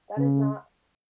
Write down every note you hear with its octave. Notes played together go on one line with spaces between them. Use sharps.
C#3